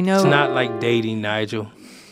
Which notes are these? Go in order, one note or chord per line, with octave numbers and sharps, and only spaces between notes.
E4 F4 G4 G#4 D5 F5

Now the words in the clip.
know It's not like dating, Nigel.